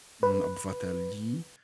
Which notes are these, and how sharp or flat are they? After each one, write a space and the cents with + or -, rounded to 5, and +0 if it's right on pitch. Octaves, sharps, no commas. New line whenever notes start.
B4 +0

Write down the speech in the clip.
obywateli